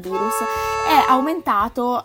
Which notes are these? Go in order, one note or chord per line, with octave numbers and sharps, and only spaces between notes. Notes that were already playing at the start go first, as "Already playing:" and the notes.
A4 C#5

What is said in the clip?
virus, è aumentato